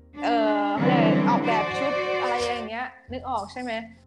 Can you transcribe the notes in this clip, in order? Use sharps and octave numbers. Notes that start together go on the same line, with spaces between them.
D4
D3 E3 F#3 G3 C4 C#4
F#4 C5 D5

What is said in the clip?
เออเขาเรียกอะไรออกแบบชุดอะไรอย่างเงี้ย นึกออกใช่ไหม